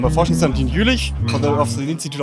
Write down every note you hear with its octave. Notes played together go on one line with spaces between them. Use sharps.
B1 D#3
D1 D2 E3 B3
C#2
G2 A#2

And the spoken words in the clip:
the Forschungszentrum in Jülich the, of the Institute